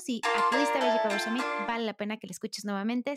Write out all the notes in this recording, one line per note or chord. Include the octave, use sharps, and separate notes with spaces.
A#3 F4 A4 A#5
C6
A#3 D4 F4 A#5
A3 E4 A4
C4 F4 A4
A#3 D4 F4 C6